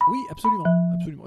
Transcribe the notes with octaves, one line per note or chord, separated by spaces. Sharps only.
B5
B5
F3